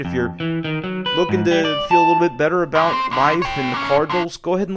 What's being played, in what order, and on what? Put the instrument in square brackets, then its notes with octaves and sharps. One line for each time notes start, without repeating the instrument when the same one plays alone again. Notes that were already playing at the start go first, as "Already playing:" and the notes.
[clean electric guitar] F2
E3
D#3
F#3
B4
G#2
G3
D5
A5
[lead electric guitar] G2 D3
C4
B1 D3
C#5 G5
G#2 C#4
F3 D4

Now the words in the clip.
If you're looking to feel a little bit better about life and the Cardinals, go ahead and